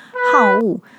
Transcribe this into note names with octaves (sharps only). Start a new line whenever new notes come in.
B4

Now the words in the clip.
好恶，